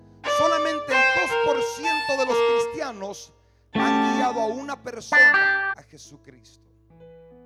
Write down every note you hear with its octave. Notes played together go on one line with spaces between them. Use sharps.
D5
C5 G5
A#4
A5
A#3
A3 C#4 F#4 G4 A5
D4
G4